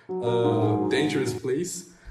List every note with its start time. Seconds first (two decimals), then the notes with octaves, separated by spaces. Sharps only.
0.09 F#3
0.26 F#3 A#4
0.44 G#2
0.61 G#2 G#4
0.79 F#3
0.96 G#2
1.14 F#3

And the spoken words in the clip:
uh, dangerous place.